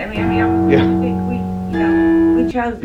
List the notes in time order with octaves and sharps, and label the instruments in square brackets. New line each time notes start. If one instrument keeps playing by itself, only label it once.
[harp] F#1 A#2 [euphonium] E4
[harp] A#3 G#4 A6 [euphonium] E4